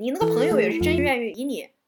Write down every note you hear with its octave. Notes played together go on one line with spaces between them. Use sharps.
E3 A4
A3 G#4
E4
F2 F4